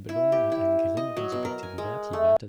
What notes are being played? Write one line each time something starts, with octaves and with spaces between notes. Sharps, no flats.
E4
G4
E4
D#5
F#3
B2
A#4
G#5
G#3
A3